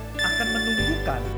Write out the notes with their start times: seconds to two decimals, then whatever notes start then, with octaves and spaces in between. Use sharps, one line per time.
0.19 A6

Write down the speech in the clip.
akan menumbuhkan